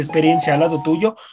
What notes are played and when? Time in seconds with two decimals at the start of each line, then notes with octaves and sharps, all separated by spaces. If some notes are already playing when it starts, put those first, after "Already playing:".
Already playing: F2 D#3
0.09 G#5
0.26 F#5
0.43 G#5
0.60 A#5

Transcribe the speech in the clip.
experiencia al lado tuyo,